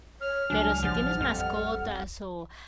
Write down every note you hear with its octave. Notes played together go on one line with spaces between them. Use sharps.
C#5 F6
C#2 F#3 D4 G#5
A1 F3 G3 F#5 A6
F2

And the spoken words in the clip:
Pero si tienes mascotas o,